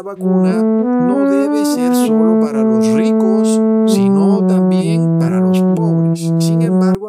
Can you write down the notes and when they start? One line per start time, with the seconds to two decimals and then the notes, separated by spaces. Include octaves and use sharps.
0.18 F#3
0.49 A3
0.80 B3
1.11 C#4
1.41 D4
1.72 B3
2.03 A3
2.48 A3
3.87 G3
4.32 F#3
4.79 E3
5.25 F#3
5.70 E3
6.17 E3
6.63 F#3